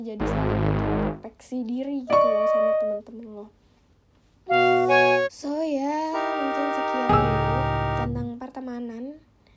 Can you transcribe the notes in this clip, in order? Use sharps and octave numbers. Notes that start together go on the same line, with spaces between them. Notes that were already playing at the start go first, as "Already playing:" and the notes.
G#1
D5 D#5 C#6
B2 F#4 F5
C#5 G#5
D#4 G4 A#4
C#2 A2 G#4 E6